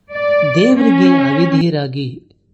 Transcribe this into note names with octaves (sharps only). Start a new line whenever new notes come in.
D5
C#4